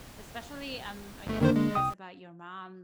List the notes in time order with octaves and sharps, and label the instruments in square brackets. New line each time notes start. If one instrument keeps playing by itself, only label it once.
[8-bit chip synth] G1 A3
[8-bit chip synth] F2 D#3 C5 [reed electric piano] D3 A#3 D4
[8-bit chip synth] G#3
[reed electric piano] C2 G5 D#6